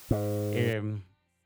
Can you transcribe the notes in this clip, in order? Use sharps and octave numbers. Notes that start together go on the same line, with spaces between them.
G#2